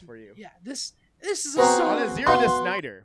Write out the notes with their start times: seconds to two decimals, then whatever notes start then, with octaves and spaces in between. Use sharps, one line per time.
1.57 B3 C4 F#4 G#4 C5 A#5
2.27 B3 F#4 F5 C6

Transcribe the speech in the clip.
for you? Yeah, this this is a solid On a zero to Snyder.